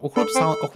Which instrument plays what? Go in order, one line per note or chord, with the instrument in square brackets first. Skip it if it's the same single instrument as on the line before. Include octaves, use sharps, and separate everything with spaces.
[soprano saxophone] D4 [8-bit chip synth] A4
[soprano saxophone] C4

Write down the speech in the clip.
お風呂とサウ